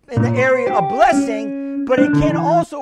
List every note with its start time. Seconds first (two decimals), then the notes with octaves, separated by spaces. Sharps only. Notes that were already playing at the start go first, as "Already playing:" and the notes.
0.17 A#2
0.37 C5
0.67 G4
1.12 C#4
1.98 D4
2.13 D3
2.28 E3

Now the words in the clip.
in the area of blessing, but it can also